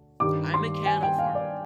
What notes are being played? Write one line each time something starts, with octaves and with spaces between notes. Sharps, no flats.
G2 D#3 G3 D6
C6
G#5
G5
F5
D5